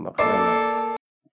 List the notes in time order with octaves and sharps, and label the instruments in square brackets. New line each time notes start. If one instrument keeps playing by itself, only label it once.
[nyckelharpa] A#3 A4 [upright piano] D5 D6 C7